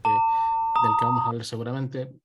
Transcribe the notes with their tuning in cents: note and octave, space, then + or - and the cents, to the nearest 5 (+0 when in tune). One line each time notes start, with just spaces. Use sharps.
A5 +45 D6 +0
A#5 +5 D#6 +0